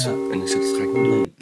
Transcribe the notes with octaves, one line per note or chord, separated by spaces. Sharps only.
C#4 G4 A#4
C#4 G4 A#4
C#4 G4 A#4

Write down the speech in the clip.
Ja. En ik zei, dat ga ik niet Nee. doen.